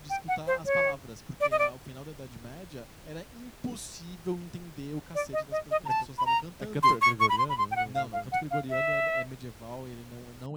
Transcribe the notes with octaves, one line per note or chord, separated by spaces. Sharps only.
G5
F#5
C5
C#5
D5
D#5
D5
D5
D#5
D#5
D#5
A#5
A5
B5
A#5
C6
C#6
C#6
B5
C6
B5
C6
G5
F#5
F5
F5
F#5
F5
E5